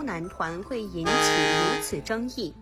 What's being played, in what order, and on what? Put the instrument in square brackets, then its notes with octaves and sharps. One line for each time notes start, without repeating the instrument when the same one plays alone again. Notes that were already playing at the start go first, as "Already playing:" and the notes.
[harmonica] D#3 G#4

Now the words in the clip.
男团会引起如此争议？